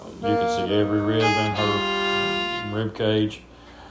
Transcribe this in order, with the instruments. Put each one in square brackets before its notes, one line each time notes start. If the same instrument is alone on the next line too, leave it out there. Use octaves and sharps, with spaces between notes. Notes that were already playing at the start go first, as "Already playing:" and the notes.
[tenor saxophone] A#3
D#4
[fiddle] G#4
[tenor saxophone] G3 [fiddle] F4